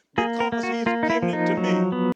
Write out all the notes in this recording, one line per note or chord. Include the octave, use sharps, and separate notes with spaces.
A#3 G#4
A#4
A#3
F#4
A#3 F4
D#4
E4
F3
D#4
F#3
B3